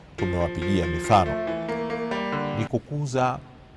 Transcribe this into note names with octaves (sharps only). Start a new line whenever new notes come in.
F3
F3
F3
F3
F3
A3
E3
A#3
A#3
G3
D3